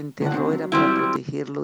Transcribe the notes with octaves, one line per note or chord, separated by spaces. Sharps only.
A2 D3 F#5
C4 D4
F#3
G3 C4 E4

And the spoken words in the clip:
enterró era para protegerlo